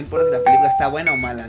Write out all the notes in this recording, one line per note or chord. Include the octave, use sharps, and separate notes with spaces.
B4
G5
C#7